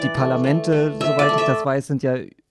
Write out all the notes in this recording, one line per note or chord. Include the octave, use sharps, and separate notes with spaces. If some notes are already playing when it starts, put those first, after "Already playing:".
Already playing: E3 D5
A3
A3
A3
A3 E5
D5
A3
E5